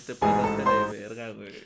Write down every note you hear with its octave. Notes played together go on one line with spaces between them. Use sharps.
A1 G#2 E3 G#4 G#5
A4 A5
C5 C6